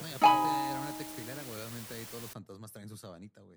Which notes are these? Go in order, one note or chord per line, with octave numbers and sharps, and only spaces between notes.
D#4 G#5 B5